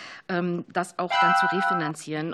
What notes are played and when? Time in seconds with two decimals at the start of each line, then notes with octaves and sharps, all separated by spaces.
1.10 F5 G5 B5 E6 F#6 G6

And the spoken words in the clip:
ähm, das auch dann zu refinanzieren.